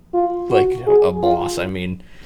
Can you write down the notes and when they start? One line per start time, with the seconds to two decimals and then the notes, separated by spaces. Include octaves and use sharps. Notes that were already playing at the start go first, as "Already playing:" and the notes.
0.14 F4
0.51 F#4
0.87 G#4
1.23 F4